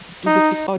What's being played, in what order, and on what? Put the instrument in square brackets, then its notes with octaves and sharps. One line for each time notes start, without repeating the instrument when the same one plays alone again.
[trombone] D#4